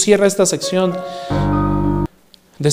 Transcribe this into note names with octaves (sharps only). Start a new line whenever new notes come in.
C#5
F5
G1
D#6
D4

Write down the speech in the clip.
cierra esta sección de